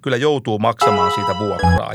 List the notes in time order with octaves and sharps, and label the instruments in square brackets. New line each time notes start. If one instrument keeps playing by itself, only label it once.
[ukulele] G#4 F5 G#5 [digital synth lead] B5 [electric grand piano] E6
[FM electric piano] F2 B4 [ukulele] D4 G#5 [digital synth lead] G#6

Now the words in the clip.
kyllä joutuu maksamaan siitä vuokraa.